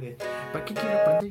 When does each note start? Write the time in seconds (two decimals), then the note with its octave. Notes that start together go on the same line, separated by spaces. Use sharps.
0.20 G#3 B3 F#4
0.76 D#3 G#3 C#4 G#4